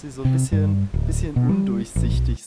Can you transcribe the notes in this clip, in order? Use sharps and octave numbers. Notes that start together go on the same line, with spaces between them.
C3
G2
D1
B2
G3
A1
B1